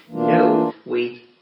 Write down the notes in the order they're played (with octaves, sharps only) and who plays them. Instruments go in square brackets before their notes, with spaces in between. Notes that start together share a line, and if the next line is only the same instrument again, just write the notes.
[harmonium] E3 A#3 D4 F4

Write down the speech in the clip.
No, we